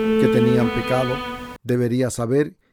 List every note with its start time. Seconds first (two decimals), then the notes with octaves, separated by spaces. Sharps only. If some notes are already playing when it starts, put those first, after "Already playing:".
Already playing: A3
0.61 B3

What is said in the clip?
que tenían pecado. Debería saber